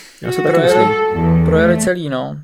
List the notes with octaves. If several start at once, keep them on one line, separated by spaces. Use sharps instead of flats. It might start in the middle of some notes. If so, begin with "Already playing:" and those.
F#4
A4
E2
A3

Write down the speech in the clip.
Já se projeli, myslím. projeli celý, no.